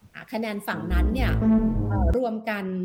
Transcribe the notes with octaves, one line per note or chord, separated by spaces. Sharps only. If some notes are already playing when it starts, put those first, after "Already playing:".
B1
A1
A3
F1
G#2
C2